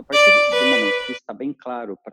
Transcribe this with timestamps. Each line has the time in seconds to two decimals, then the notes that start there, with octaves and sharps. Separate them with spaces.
0.13 D5
0.52 B4